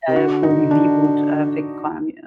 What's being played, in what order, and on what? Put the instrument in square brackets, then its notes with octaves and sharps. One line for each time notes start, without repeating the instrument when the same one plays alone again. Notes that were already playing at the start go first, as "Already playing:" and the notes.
[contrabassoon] C3
[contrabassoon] D3 [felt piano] F#4
[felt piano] D#4
D4